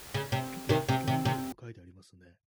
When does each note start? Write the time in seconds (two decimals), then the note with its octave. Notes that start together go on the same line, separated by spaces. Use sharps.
0.14 C#3
0.32 C3
0.69 C3 D#3
0.89 C3
1.08 C3
1.25 C3